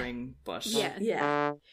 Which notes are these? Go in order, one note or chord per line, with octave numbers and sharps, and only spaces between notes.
C#3
D3